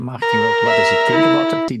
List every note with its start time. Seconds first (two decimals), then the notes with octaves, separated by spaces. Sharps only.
0.22 A#4
0.66 E5
1.11 E4